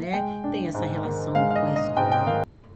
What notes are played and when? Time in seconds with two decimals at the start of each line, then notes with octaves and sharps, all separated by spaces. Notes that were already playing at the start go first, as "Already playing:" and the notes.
0.13 G#3 G5
0.44 D4
0.75 G#2
1.05 D#3
1.35 G#3 F5
1.51 F5
1.56 D#5
1.66 D4
1.76 D#5
1.97 G#2 G5
2.12 G5
2.27 D#3 F5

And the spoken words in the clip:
né? Tem essa relação com a escola,